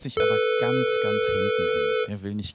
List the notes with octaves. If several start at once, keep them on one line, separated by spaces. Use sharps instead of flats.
A4 B4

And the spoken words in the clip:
sich aber ganz, ganz hinten hin. Der will nicht